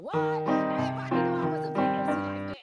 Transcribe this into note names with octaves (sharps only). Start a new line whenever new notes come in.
D#3
G3 C4 D#4
C3
F3 C4 F4 A#4
D#3
G3 C4
G2